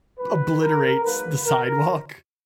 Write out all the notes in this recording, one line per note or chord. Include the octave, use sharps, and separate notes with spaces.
A#1 G#2 F#3 B4
A#4
G#2 F#3 A#3 B4
A#4